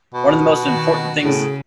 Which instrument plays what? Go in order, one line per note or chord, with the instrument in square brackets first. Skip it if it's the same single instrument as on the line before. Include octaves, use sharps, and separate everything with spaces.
[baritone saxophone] B2
[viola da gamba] D#3 F#4
[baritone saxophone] A2 [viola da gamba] C#3 [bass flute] G#4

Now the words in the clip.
one of the most important things,